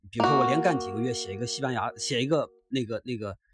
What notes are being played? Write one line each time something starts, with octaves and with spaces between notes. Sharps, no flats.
A#3 F#4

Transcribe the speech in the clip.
比如说，我连干几个月，写一个西班牙，写一个那个那个